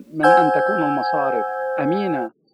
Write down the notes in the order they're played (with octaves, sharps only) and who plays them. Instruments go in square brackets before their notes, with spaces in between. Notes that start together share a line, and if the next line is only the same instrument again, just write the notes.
[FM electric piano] C5 F#5 G#5 E6 G6 G#6